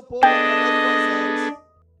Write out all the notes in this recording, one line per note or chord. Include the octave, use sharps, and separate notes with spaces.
B3 D4 G#4 A4 D#5 G5